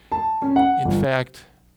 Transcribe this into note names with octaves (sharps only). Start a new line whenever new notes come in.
A5
C#4
F#5
G1